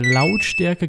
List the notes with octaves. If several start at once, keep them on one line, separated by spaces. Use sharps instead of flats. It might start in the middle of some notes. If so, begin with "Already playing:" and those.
B6
C#7
E7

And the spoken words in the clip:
Lautstärke